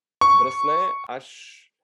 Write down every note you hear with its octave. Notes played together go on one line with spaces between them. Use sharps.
C#6